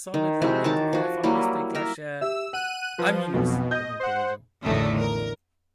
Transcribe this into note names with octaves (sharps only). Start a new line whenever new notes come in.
D#3
C3 G#3 E4 F#4
D#3 C#5 A5 D6
F3 F#4
F#3 G3 A#3 E4
A#4 E5
G4 E5 E6
F#5 F#6 D#7
F3 B4
B1 F2 B2
D#5 G6
C5 F#5
A1 E2 A2 D3 D#3 A3
A#4